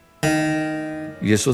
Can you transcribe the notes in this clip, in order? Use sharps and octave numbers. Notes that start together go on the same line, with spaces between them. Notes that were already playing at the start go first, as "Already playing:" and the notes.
D#3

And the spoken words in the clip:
Y eso